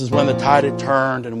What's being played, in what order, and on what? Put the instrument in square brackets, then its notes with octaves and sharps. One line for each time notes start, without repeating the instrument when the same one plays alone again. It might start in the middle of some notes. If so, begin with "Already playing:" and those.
[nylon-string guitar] A#2 F3 C4 E4 F4